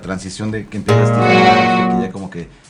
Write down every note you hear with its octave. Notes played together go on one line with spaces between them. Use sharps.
A#2 G#3
F#3 F#4